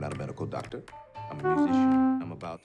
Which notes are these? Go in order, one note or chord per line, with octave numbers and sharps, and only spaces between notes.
F#4
D4
C4